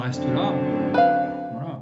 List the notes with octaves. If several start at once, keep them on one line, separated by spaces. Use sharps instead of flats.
F#2 D3 C4
B4 F5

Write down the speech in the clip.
reste là euh, voilà.